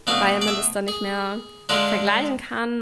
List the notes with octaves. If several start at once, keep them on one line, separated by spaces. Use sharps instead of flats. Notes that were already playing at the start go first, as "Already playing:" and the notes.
B2 A3 D4 F5
D5
E5
G#4
D3 G#3 D4 F4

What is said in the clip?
weil man das dann nicht mehr vergleichen kann.